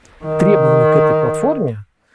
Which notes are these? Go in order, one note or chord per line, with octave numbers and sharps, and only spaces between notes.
D#3